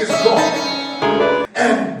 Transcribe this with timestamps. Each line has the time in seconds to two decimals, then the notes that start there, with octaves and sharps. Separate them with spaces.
0.09 C#4 D#5 E5
0.36 D#4 B4 A5 B5
0.54 C#4
1.02 D2 G#3 A#4 G#5
1.20 B4 D5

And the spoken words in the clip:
is God. And